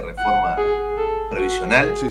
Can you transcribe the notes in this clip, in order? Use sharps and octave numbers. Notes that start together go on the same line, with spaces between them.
F#5
G#4
A4
F#4
G#4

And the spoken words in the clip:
reforma previsional? Sí,